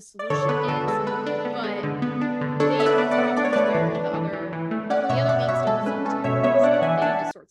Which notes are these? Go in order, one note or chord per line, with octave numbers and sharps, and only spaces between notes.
D5
D3 A4 C#5
B3 B4
D3 A4
G#3 A4
B3 B4
D4
B3
G#3
D3
B3
D4
D3
D4 A4 C#5
B3 E5
B4 D5
B3
D5 F#5
B3
D4 D5
C#5
A3 B4 D5
E3
D4
E3
E3
E3
A3
C#4 D5 F#5
B2 C#5 E5
B2 D5 F#5
B2 C#5 E5
G#3 A4
C#4 B4
C#4 A4
B2 C#5 E5
B3 C#5 E5
D4 D5 F#5
F#5
E3 E5 G#5
D4 F#5 A5